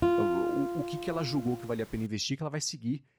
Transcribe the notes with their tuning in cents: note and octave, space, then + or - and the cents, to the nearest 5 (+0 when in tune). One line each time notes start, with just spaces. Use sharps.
F4 -10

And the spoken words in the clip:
o, o que, que ela julgou que valia a pena investir, que ela vai seguir